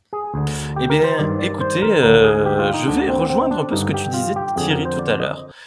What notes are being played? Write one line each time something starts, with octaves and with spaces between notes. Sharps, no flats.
G#4
D2 D3
G4
A#4
C5
G2 D#3 D5
D5
C5
A#4
D2 D3 A#4
G#4
G4
F4
D#4
D2 D3 D4
C4
C4
D4
G2 D3 D#4
G4
F4
G4
F2 D3 G#4
A#4
C5
D5
D#5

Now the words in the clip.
Eh bien, écoutez, euh, je vais rejoindre un peu ce que tu disais, Thierry, tout à l'heure.